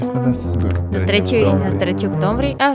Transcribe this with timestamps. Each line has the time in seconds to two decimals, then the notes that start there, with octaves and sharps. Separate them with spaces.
0.02 B3
0.28 F1
0.44 F2
0.91 F#2
1.37 C#3
1.69 G2
2.13 D#3
2.31 C2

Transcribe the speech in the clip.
сме днес? Да. На 3 3, октомври. на 3 октомври. А,